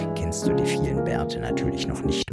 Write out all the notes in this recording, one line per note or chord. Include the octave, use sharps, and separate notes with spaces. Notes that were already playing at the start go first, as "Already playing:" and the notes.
Already playing: G2 E3 G#3 E4 G#4
C#3 F3 G#3
E3 A#3 F4 A#4
C3 G3 C#4 F4 A#4
G3 A#3 C#4 G4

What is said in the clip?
kennst du die vielen Bärte natürlich noch nicht